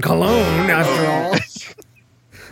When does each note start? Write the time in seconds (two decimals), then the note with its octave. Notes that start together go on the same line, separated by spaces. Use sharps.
0.25 E1 F#3 G3 C#4
0.58 G#5 E6 C7
0.81 F3 D4 E4 F4 C5 C#5